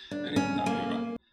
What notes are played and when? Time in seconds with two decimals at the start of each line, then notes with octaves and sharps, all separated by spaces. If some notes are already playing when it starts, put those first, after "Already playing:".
0.11 D4
0.36 C#4
0.66 A#3